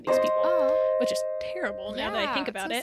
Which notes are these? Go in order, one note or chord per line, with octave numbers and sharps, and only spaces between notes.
C5 D#5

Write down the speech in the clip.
these people, Oh, which is terrible now that I think about so it.